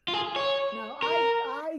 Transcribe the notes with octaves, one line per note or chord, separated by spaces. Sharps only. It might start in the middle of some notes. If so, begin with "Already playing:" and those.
F4
G#4
C#5
A#4